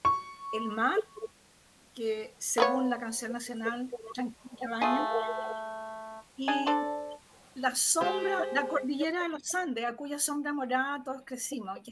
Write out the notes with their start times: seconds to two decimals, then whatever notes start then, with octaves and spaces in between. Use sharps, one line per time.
0.05 C#6
2.58 A#3 B3 C#5
4.82 A3 F4 G#4
6.48 D4 G#4 G#5
6.66 D4 A4 C5 D5
8.01 G#3 G4 C5